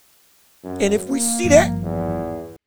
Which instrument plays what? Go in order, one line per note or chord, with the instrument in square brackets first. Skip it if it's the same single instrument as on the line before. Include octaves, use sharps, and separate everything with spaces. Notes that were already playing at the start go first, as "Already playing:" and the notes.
[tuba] F#2
A#3
[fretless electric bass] G#1 G2 F3
[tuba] E2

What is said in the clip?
And if we see that,